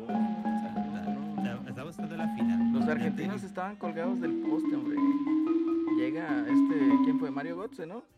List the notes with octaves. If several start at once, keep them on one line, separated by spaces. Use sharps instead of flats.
G#3
A3
A3
G#3
G#3
G3
G#3
A3
A#3
A#3
G#3
G3
G3
G#3
B3
E4
D#4
D4
D4
C#4
D4
D#4
E4
E4
D#4
D4
C#4
D4
C#4
C4